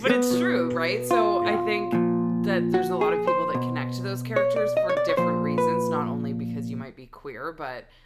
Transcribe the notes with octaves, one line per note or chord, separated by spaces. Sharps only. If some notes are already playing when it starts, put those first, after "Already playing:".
Already playing: B2
B3
B2
F4
A#2 F3
F#4
G#4
C5
B2
C#5
D5
D#5
C#5
D5
C#5
A#2 F3 C5
B4